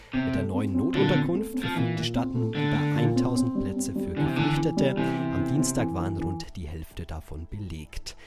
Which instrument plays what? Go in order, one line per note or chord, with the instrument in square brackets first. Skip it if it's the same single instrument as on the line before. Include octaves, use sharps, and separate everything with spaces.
[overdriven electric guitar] C3 [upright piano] C4
[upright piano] A3
C4
C4
[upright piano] A#2 [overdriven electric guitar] D3
[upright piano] C4
A3
C4
[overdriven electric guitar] F3
[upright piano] A#2 [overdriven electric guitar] E3
[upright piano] A#2
C4
A3
[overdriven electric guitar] D3 [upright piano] A3
[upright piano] A3
A#2
C4
C4
G3
C4
G3
[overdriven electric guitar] D3 [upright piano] E3
[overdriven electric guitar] C3
[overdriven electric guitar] D3 [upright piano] E3
[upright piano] E3
G3
[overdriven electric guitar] C3 [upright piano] E3
[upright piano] E3
E3
C4
E3
E3
E3